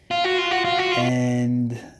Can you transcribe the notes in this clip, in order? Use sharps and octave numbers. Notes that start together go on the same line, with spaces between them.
F4
F#4
F4
F#4
F4
F#4
F4